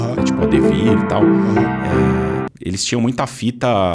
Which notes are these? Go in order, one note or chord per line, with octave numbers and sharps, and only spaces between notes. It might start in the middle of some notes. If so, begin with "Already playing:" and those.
Already playing: G2 E3 G3
G2 C4
A3
E3 G3
A3
G2 A3
E3 G3
C2
C3 G3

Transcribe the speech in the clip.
né, tipo a Devir e tal, é, eles tinham muita fita